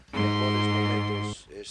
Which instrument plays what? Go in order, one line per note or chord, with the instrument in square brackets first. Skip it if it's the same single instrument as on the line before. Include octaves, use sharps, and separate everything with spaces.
[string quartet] G#2 C6